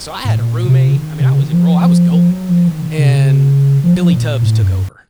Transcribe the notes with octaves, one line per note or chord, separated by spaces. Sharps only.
A2
A#2
C3
C#3
D#3
C3
C#3
D#3
F3
F3
F3
F#3
F3
D#3
D#3
C#3
C3
C#3
F3
F#3
F3
A#2
A2
F#2